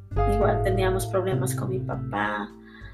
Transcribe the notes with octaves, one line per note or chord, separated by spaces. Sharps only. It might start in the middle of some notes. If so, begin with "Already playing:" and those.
G1 G#4 F5 D#6
A2
C3